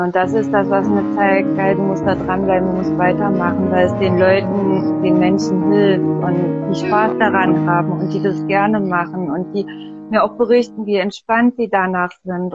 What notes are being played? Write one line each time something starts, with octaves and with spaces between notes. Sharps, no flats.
C#3
C#3
A#3
G#2
C#4
C#4
D#3
A#3
E4
C#2
A#3
E4
G#3
D#3
B3
G#3
F#2
G#3
A#2
A#2
A#2
F#3
D#3
D#3
D#4
G#2
A#3
D#3
F#4
D#3
C#4
A#3
E4
F#4
B3
G#2
D#3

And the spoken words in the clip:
Und das ist das, was mir zeigt, geil, du musst da dranbleiben, du musst weitermachen, weil es den Leuten, den Menschen hilft und die Spaß ja. daran haben und die das gerne machen und die mir auch berichten, wie entspannt sie danach sind.